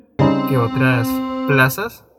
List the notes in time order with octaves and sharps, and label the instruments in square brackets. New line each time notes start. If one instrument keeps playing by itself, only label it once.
[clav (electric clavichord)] C#3 G3 D#4 [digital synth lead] C4